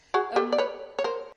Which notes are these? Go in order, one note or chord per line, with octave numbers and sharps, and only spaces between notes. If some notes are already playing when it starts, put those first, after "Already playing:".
F#4 G#4
G4 A4
D5
B4 C#5
C#5
A#4 C5